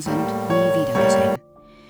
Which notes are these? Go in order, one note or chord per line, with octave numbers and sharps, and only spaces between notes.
A2 G3 A#3
C#5
A2 G3 A#3 C#5